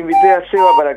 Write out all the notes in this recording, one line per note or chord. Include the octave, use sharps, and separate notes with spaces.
G5
A#5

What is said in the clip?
invité a Seba para